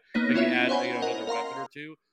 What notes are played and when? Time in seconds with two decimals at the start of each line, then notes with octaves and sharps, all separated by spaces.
0.14 A#3 B3 D#4 C#5 A#6
0.34 B3 C#4 E4 F4 C#5 E5
0.69 C5 C#5 F#5 G#5 B5
1.02 A#4 D#5 F#5
1.27 A#4 F5 A#5 C6